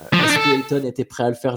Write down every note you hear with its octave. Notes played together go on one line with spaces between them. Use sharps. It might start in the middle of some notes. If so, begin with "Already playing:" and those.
F3
D4
D#4
D4
A4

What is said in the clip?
Euh, Est-ce que Ayton était prêt à le faire?